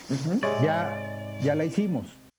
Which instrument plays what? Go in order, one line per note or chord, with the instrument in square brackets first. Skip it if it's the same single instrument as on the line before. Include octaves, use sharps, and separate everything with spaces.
[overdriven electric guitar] G#2 [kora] C3 G#3 [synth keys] C#5 [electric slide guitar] D5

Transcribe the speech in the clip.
ya, ya la hicimos.